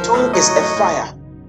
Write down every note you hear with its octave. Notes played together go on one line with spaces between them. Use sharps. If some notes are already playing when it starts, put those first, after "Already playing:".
Already playing: F3 A#4 C5
A2
F#3 C#5 D#5
A2
A2